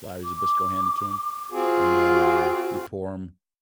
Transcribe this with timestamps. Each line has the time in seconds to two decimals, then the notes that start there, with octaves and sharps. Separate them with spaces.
0.24 D6
1.52 C4 F4 F#4 G#4